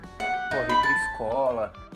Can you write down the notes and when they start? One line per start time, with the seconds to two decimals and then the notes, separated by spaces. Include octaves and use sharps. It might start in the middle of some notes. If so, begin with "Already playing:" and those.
0.20 F#5
0.51 D#4
0.69 B5
0.83 A5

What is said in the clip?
porra, ir pra escola,